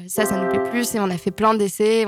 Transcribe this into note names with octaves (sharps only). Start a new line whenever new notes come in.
C3 F3 C4 G4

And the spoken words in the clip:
Ça, ça nous plaît plus. Et on a fait plein d'essais.